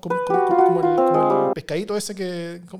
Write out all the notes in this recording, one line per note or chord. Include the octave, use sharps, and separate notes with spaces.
B4
F#4 G4
F4
F#4
F4
C4
G#3
G3